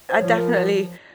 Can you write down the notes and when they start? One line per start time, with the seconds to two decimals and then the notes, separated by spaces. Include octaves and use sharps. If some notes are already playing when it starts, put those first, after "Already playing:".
0.09 C5
0.20 F3 C#5
0.38 A#4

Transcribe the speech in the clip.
I definitely